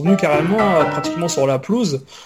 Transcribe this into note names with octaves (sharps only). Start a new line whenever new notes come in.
G4 D5 E5
C#2 E3 F#4
D2 D#5 F#5 D6 E6 B6
D3 C#4 A#4 B4 G5 E6
D#4